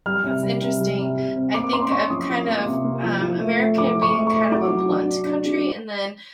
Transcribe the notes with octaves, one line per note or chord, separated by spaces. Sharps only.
G3 F6
C3
G3
C3
G3
C3
C3
C4
A#3 D6
C#4 C6
C#4 C#6
F3 D#6
F3
A#3
C3
A#3
F3
F3
A3
A3
F3 D6
F3
C#6
A3
C#6
A3
F#3 D6
F#3
D4
D4
D4
F#3